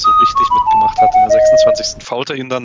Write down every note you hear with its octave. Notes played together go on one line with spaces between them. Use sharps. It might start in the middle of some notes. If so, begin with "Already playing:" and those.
D#6
C#6
B5
A5
F#5
F#5
D#5